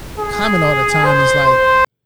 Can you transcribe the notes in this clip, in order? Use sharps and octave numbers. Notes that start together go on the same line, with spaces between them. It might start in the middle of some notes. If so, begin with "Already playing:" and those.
G#4
C5
C5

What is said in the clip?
comment all the time is like,